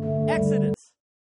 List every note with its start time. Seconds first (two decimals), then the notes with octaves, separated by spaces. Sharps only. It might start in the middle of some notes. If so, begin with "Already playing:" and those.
Already playing: G2 D3 A3
0.30 D2 D3 G3